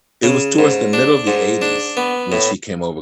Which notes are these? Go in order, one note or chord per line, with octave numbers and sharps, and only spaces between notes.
C#3
G#2
D4
G#2
D4
B3
A2